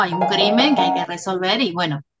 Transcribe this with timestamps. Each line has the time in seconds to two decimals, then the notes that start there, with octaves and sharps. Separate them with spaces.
0.12 A#5
0.21 F#3 F5 G#5
0.40 A#3 D#5 F#5
0.59 F#3 F5 G#5
0.78 C#4 F#5 A#5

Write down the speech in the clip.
Hay un crimen que hay que resolver y bueno,